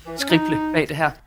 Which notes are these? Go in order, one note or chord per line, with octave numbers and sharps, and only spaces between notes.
E3
C#4
D#4